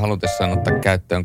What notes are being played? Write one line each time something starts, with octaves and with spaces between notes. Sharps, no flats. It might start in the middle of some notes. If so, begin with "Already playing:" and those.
D5 F5
F#2 A#2 D3
C#3 G#3 B3 G4 A6